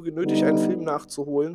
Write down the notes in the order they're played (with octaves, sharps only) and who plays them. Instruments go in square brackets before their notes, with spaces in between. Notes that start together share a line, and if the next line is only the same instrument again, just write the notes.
[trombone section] D3 G3 B3 D#4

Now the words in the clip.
genötigt, einen Film nachzuholen,